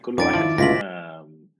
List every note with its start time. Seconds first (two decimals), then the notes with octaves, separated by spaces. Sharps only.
0.18 F2 C#4 D#4 D6 A6 D7
0.34 D#3 F3 E4 D5
0.58 C#2 B2 D3 E4 F4 A#6 B6 F#7